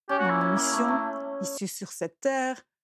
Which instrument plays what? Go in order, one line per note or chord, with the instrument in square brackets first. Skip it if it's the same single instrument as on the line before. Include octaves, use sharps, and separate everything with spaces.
[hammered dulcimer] C#4 [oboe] G4
[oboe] F#4
[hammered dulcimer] A#3
[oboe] E4
[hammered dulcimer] C#4
A#3
A3
A3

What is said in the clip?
mission issue sur cette terre,